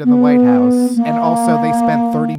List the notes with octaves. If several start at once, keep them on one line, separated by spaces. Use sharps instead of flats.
B3
A#3